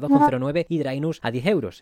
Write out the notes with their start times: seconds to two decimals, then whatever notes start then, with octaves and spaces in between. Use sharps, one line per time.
0.08 C#4
0.18 D4